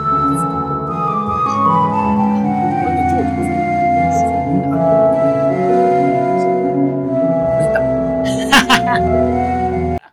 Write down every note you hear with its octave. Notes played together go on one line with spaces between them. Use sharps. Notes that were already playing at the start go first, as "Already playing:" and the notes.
Already playing: D2 E3 A3 E6
C#3
E3
D2
A3
E3 D#6
G#3 D6
G#2 D#6
C#4 C#6
E3 B5
G#3
A5
G#2
G5
C#4
D3 F#5
F3
G5
F2 F#5
F2
D3 F5
F3
F2
F2
E3
A3
C#3
C#3
E3 E5
A3
C#3 E5
C#3
F#3 F5
B3
C#3
E4
F#3
B3
C#3
E4
C3 E5
E3
C2
A3
C3
E3
C2
A3
B2 F5
F#3
E2
E5
B3
F5
B2 F#5
F#3
E2 F5